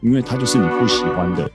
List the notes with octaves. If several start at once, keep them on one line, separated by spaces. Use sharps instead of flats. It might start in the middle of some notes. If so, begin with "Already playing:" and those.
B3 D4 F#4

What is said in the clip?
因为它就是你不喜欢的。